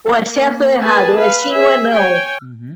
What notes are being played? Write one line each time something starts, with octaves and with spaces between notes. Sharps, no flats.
A#3
A#3 G#4 B4 G#5 A5
B4 F5
G#4 E5
C#5 G5 G#5